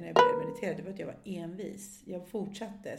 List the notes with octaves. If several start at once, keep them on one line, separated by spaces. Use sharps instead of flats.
A#4 B4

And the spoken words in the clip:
när jag började meditera, det var att jag var envis. Jag fortsatte.